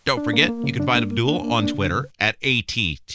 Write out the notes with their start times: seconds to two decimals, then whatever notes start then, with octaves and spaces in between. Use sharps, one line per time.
0.17 D4
0.33 A#3
0.48 A#3
0.64 C#3
0.80 D4
0.95 A#3
1.11 A#3
1.27 D4
1.43 A#3
1.59 D4
1.74 C#3
1.90 C#3